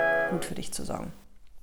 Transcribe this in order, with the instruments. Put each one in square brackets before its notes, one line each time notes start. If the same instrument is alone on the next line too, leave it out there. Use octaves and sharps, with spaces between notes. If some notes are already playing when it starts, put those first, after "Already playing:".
Already playing: [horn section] C#3 E3 B3 E5 G#5